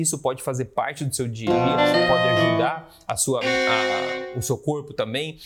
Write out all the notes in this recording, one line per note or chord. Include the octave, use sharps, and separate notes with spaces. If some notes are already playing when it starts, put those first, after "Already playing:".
B2 F3
D4
F3 D#5
E3 D5 C#6
C4 F#4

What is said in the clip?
isso pode fazer parte do seu dia a dia, pode ajudar a sua, a, o seu corpo também.